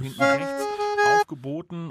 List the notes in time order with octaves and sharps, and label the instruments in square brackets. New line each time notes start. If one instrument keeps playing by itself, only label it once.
[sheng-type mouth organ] C#4 F5
C#4
G#4
G#4
G#4 G#5